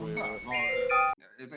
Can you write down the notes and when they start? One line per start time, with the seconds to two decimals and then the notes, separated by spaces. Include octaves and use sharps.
0.17 C#7
0.50 F#5 A#6 C7 D7 D#7 F7
0.69 B4 C5
0.89 G5 D#6 F6 A6 D7 D#7